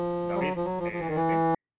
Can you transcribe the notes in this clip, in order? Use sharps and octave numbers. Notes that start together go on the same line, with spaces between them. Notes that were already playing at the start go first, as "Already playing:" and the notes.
Already playing: F3
G3
F#3
F3
F#3
F3
F3
E3
D#3
E3